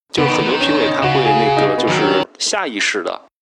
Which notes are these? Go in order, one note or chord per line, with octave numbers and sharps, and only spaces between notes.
C#3 B3
D#3
D#3
F#3
D#3
C#4
D#4
C#3 F#4
G#4
G#4
D#4
B3
D#3 F#3
C#4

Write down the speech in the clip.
就是很多评委他会那个就是下意识的